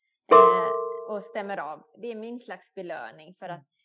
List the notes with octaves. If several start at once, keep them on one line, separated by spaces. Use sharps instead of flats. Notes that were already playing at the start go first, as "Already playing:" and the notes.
A4 A#4 E5 C6 D6